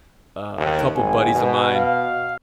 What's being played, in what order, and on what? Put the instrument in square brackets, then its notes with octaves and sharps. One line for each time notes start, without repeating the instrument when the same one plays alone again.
[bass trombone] D#2
[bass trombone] G#1 [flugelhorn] G#5
[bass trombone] B2
[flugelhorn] F5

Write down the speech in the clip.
uh, a couple buddies of mine